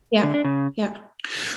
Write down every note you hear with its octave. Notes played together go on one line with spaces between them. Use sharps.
D3
D4
C#3